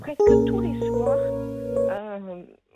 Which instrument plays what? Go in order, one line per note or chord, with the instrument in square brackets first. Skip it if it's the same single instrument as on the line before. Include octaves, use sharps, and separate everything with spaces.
[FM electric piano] G#4
B1 A#2 A#3 C#4 A#4
A#4
B4
C#5
C#5